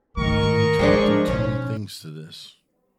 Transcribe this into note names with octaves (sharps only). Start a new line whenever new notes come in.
G#2 D#3 A3 A#4 D#5 C#6
F3 G#3 C#4 D4 D5
B2 C#4 D#4